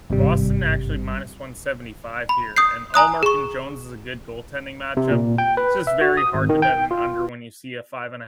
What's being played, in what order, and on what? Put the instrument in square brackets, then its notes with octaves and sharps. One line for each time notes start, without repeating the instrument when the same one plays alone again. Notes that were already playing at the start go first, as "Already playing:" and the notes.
[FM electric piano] G#1 G2 C3 G3
[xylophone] B5
D#6 G6 C7
G#5 A#5 D#6 F#6
G#4 C#6
[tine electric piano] C3
A#2
G5
B4
E5
F#4
D#6
G#1
D#3
G5
F4